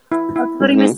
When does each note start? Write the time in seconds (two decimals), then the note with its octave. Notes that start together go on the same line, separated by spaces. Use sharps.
0.12 E4
0.36 E4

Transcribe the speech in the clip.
Otvoríme mm-hmm.